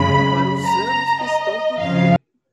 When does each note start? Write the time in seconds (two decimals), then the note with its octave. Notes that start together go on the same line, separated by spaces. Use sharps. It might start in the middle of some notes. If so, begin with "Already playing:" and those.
Already playing: F#2 C#3 G#3 B5
0.65 A#5
1.23 D#5
1.80 F2 C#3 F3 F5